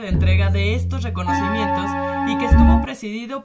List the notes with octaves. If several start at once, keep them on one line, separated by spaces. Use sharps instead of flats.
F2 F3
C#4 A5
C#2 A#3